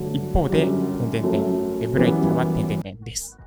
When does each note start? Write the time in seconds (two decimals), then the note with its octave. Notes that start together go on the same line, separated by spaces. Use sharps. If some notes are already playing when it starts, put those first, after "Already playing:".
Already playing: G2 D3 F#3 A3
0.49 F#2 D3 F#3 G3
1.23 F#2 F#3 A3
1.97 F#2 E3 G3 B3